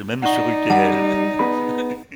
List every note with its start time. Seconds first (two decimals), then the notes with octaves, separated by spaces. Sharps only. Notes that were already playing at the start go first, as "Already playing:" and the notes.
0.22 D#4 D5 F#5 C#6
0.70 G3 F#5 A5
1.39 B3 G#4 B5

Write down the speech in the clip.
même sur UTL.